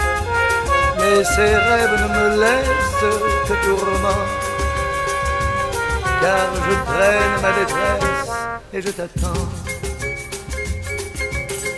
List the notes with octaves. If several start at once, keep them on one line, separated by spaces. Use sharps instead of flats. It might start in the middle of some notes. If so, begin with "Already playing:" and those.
Already playing: G#4
A#4
C#5
D#5
F5
F5
F#5
F5
C5
C5
C#5
C#5
A#4
C#5
A#4
F#4
C4
C4
A#3
C4
A#3
C4
C#4
A#3